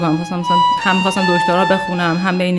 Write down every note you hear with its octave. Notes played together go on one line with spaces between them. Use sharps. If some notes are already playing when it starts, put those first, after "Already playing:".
Already playing: G#5
B5
A#5
A5
A5
G#5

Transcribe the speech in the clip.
کنم. خواستم مثلا هم می‌خواستم دکترا بخونم هم بین